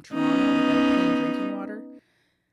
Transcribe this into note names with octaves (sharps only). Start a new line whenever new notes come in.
B3 C#4 D#4